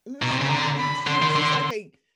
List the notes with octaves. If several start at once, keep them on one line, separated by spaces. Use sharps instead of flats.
B2 A#5
C3
C#3
D3
B5
D3 C6
D#3
D3